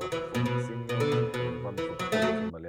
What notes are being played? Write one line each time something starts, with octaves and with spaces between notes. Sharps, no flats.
F#3
E3
B2
B2
B2
D3
B2
B2
E3
F#3
A3
F#3